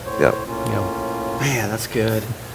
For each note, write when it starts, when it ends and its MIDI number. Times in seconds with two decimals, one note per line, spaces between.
0.06 0.44 45
0.06 0.44 72
0.06 0.44 73
0.47 1.44 45
0.47 1.44 58
0.47 1.44 61
0.47 1.44 65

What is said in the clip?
Yep. Yeah. Man, that's good.